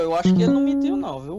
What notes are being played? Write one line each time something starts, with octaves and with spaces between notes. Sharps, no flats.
F#3
F3
C#4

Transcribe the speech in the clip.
Eu acho que ele não mentiu, não, viu?